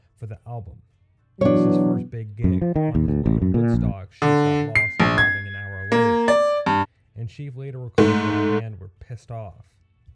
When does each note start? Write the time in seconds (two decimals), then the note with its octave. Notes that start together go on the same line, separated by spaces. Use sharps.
1.41 B2 E3 F#3 D4 C#5
2.44 F#2
2.62 F3
2.76 D#3
2.95 D#2
3.08 D2
3.26 A1
3.42 F#2
3.54 A#2
3.74 A#1
4.22 D3
4.75 C7
5.00 A#1
5.18 G#6
5.92 A#3
6.28 D5
6.66 G2
7.98 G#2 A3